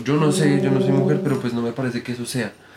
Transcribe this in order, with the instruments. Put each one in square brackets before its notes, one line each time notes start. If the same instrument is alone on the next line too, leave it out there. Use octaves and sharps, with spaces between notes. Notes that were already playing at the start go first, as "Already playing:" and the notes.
[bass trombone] F#3 [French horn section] G3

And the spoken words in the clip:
Yo no sé, yo no soy mujer, pero pues no me parece que eso sea.